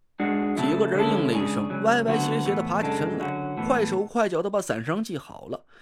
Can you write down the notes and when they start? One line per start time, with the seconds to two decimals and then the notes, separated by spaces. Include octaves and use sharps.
0.20 G#2 G#3 D4 F#4
0.57 C#3 F#3 A3 E4 A4
0.95 D3 G#3 C#4 E4 A4
1.32 C#3 G#3 D4 G#4
1.70 C#2 C#3 F#3
2.08 D2 D3 F#3 B3 F#4
2.45 A2 E3 B3
2.83 F#2 C#3 G#3 D4 A4
3.20 D3 F#3 C#4 F#4
3.57 A2 E3 B3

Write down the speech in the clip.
几个人应了一声，歪歪斜斜的爬起身来，快手快脚的把伞绳系好了，